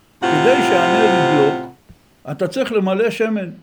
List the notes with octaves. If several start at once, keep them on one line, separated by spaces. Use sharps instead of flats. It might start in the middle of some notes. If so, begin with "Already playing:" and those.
A2 C3 F4 C5 F#5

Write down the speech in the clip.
כדי שהנר ידלוק, אתה צריך למלא שמן.